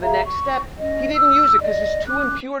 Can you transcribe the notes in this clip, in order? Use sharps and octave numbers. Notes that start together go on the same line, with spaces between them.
G#4 E5 F5 A#5
C#6
C#4 D#5
E6
D5 D#5
C#4 D6 F#6